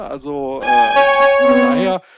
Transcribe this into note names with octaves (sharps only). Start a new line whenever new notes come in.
G5 G#5
C#5
B3 C4